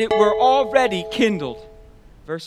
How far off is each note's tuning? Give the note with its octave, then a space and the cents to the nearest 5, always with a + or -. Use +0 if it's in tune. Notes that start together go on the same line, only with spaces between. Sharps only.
A4 -20 E5 -10 G#5 +5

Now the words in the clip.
it were already kindled. Verse